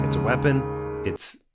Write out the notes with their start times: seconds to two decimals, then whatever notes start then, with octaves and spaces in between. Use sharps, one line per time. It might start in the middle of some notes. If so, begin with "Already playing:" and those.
Already playing: D#2 C#3 G#3 D#4